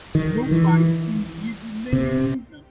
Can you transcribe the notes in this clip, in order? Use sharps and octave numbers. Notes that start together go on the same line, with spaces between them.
D#3
E3
C3